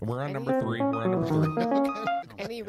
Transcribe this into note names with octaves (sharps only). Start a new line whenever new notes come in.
C4
A2
C#4
D#6
F#3
E3
D#3
D#6
A#3
C#4
D#6
F5